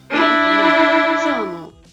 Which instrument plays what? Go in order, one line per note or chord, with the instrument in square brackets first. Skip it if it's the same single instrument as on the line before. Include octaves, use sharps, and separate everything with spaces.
[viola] D4 E4